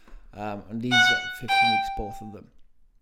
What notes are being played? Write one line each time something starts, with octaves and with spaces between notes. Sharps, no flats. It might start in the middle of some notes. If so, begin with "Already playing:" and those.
F#5
G5